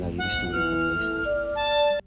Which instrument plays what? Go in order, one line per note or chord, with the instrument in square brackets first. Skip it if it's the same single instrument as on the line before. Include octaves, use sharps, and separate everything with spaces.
[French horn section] G#2 [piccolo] F#5
[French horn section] E3 [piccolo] F6
[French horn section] A3 E4
D5
[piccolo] A5